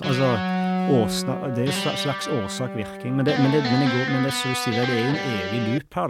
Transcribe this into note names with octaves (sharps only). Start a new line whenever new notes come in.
F#3
F#3
G3
C4
B3
A3
B3
C4
B3
B3
B3
C4
B3
A3
G3